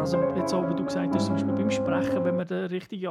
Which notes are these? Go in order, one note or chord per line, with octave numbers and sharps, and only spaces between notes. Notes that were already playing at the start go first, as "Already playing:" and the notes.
Already playing: F2 C#3 G3 C5
C5
C#5
C5
E4
E4
C#4
C#4
G#2 G3 E4
C#4
C4
C4
C#4
C4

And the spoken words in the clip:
Also jetzt auch, wie du gesagt hast, zum Beispiel beim Sprechen, wenn man die richtige